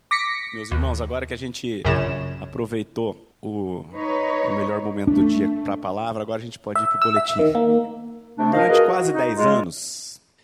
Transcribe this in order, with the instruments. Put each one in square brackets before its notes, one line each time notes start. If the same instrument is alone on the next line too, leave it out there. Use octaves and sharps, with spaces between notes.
[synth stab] D6 A#6 B6 C#7
D#2
A#1 F#2 C#3 E7
[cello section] D#4 B4 C#5
[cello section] A3 [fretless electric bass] D4
[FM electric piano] E5
E6
E5
D#3
A#3
[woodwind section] C3 A3 D4
F4 A#4 C5 D#5 F5
F4 F#4 G#4 A#4 B4 D#5
F#4
D#4
G#3 F4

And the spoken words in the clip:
Meus irmãos, agora que a gente aproveitou o o melhor momento do dia para a palavra, agora a gente pode ir para o boletim. Durante quase 10 anos,